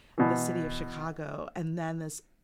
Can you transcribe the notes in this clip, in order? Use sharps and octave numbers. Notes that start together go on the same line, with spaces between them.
B2 E3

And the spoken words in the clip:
the city of Chicago, and then this